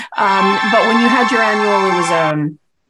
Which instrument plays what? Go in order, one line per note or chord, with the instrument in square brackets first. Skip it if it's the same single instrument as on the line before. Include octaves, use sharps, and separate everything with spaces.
[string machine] G5 A5 C6 C#6 E6 A6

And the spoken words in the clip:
Um, but when you had your annual, it was a, um,